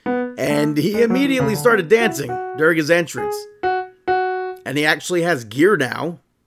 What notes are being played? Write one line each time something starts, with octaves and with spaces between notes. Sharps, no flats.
B3
A3
G#3
F#3
E3
C#3
D3
B3
F#4
E4
F#4
G#4
F#4
F#4